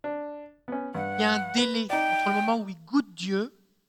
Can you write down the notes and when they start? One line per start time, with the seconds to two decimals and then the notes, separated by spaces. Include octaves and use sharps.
0.04 D4
0.68 B3 C#4
0.95 G2 F#5
1.58 B4
1.90 D#4 D5 G5